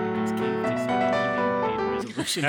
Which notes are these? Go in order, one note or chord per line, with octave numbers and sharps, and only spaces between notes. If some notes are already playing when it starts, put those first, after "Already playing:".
Already playing: A2 F#3 A3 F#5
A2
F#3 A3
B2 E5
E5
G3 B3 F#5
E5
B2 D5
G3 B3 B4
D2 A4
G4
B3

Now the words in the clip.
because Keith just said that he didn't need a resolution